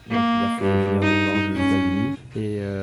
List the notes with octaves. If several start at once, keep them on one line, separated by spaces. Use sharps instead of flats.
A#3
G2
D#4
C#4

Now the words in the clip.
Donc il a fait venir des planches des États-Unis et